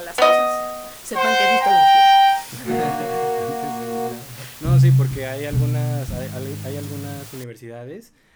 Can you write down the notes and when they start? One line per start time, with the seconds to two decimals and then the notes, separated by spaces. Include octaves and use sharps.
0.18 B3 D#5
1.15 C5 F#5
1.61 G5 A#5
2.67 A#3 F#4
4.65 C3 F#3
5.11 A#2
5.52 B2
6.08 G#2 D#3